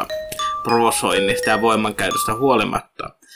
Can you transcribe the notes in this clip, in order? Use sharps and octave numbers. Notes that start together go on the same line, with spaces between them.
D#5
D6
G#5
B4
A#6
D6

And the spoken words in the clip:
provosoinnista ja voimankäytöstä huolimatta.